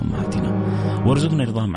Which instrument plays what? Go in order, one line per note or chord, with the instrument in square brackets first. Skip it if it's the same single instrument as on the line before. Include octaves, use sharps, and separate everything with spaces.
[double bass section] G#2 D#3 F#3 G3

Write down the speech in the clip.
وأمهاتنا. وارزقنا رضاهم